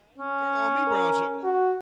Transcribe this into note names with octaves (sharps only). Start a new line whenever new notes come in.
C#4
A#4
F#4